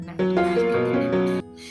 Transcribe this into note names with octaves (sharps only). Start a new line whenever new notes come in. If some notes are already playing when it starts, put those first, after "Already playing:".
F#3
F4
A#3
B2
C#4
F#3